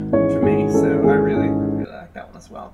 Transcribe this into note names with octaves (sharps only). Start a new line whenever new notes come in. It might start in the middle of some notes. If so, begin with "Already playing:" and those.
Already playing: G#1
G#2 E3 G#3 C#4 C#5
G#1 G#4
G#2 E3 G#3 C#4 A4
G#1 G#4
G#2 E3 G#3 C#4 G#4